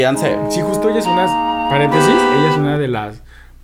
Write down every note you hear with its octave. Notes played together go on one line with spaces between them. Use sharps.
G#3 D#4
G#3 A#3 D#4 A#5
B3 G4 C5 B5